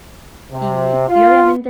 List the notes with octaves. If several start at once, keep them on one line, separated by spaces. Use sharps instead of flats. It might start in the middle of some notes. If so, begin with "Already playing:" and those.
C3
F4